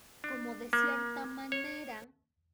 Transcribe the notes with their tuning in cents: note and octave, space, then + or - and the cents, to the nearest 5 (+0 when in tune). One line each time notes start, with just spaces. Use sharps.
D4 +20
A#3 +30
C#5 -15